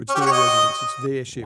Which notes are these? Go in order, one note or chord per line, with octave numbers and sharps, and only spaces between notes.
C#4
G4
F#4
C#5
D#5